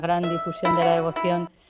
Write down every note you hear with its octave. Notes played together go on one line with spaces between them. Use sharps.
E5
E4
F#4
E4